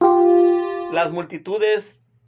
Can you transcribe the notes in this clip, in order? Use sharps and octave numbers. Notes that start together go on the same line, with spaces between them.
F4 G4